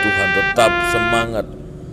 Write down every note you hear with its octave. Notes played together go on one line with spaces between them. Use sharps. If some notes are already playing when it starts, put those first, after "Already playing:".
Already playing: G4
F4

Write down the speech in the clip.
Tuhan, tetap semangat,